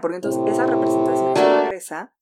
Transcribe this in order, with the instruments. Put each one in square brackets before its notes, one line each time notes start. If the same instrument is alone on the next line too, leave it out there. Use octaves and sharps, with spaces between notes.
[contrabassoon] A2 [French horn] C3
[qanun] A3 A#3 F#4 [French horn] D4